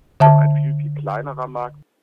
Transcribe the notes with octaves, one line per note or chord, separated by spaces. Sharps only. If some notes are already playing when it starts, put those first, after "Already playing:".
D3 E5 A5